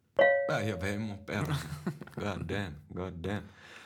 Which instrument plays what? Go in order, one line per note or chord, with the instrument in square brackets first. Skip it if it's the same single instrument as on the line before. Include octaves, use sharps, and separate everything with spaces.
[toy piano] C#5 F5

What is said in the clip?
Äijä vei mun perään. God damn, god damn.